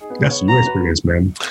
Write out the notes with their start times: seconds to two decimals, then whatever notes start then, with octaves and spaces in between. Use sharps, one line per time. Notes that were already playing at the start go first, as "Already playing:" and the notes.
Already playing: D#4 G#4
0.10 B3
0.30 C#5
0.48 F#4 A#5
0.66 B4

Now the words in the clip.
that's your experience, man.